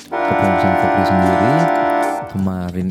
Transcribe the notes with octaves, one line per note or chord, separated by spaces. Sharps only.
D4 E4 F4 G4 A#4 F#5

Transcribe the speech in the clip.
kepengurusan Vokri sendiri kemarin